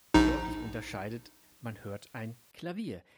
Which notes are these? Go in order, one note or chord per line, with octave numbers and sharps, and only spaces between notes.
A#1 D#4